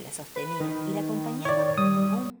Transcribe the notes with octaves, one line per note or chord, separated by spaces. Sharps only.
B4
D#3
C#5 D5
G3 D#6